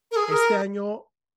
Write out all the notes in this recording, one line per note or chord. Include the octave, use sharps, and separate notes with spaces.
A#4
G#4
A#4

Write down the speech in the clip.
Este año,